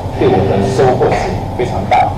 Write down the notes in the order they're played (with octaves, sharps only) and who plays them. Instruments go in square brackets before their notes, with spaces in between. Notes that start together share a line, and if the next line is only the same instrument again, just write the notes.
[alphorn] G2 [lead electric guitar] B2 A#3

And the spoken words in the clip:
对我的收获是非常大的。